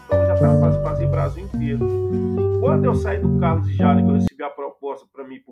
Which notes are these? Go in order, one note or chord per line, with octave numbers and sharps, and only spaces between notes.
F#2 D5
D3 A#3
G1
F#2 C#3
B1
B2 A#3
G2 F#4
F#3 A#3
G2 G4
D3 G3 B3
E2
C#3 F#3 A#3
G2
F#3 A#3